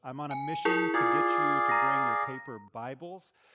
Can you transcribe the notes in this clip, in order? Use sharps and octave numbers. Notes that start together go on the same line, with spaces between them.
G#5
E4 G#4 A#4
F4 G#4 D5 F5 G#6
A#5 A#6